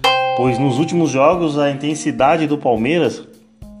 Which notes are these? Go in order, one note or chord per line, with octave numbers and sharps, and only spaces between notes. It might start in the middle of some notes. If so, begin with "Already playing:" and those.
C5 G5 C6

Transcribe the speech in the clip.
pois nos últimos jogos a intensidade do Palmeiras